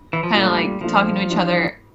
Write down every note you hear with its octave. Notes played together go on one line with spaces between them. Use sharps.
E3
F3
A#2 G3 A3 D4 F4
A#2 F3 A3 D4 F4
E3 G3 D4 F4